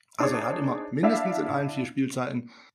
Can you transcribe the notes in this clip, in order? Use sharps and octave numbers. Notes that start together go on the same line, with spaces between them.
D4 D#4 G#4 C5 C#5
D4 E4 E5 F5